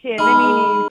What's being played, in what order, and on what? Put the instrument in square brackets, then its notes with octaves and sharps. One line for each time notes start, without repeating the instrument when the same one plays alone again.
[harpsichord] G#3 [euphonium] D#4 [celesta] B5 F6